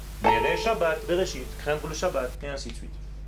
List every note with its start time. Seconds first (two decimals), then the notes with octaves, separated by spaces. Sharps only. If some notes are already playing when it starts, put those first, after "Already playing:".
0.24 A4 A5 A#5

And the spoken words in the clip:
Yere Shabbat, Bereshit, craindre le Shabbat, et ainsi de suite.